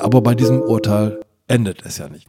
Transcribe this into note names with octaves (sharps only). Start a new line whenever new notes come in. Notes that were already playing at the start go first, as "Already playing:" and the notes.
Already playing: D#4 G4 C5
E4 A4 C5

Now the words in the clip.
Aber bei diesem Urteil endet es ja nicht.